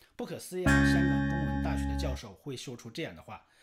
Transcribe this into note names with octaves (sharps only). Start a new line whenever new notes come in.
C#2 C#4 G#5 G6 A6 A#6